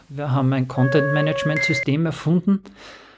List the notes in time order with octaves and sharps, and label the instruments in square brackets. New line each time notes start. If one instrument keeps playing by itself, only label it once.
[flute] C#5
[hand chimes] C7